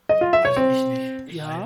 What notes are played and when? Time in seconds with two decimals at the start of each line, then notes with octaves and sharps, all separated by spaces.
0.09 D#5
0.21 F4
0.33 E5
0.45 C#5
0.57 C4